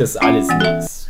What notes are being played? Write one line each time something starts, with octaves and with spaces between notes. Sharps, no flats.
C#4 F4 E5 F#5
E3 B3 F#5
A4 E5